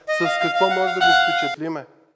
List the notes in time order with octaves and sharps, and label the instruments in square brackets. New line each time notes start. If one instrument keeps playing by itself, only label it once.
[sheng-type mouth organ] D#5
F5
F5
F5
F#5
F5
[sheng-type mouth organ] F5 [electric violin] F#5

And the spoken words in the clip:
С какво може да го впечатлиме?